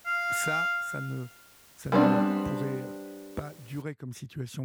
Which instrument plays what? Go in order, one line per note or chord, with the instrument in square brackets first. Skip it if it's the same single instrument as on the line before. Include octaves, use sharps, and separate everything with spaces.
[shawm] F5
[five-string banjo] G3 B3 C4 D4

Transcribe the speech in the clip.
ça, ça ne, ça ne pourrait pas durer comme situation.